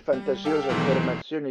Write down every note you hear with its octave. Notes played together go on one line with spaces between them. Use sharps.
G3
G4 A4 F5 G5 A5
B1 E2 G#2 D#3 E3 F#3
C7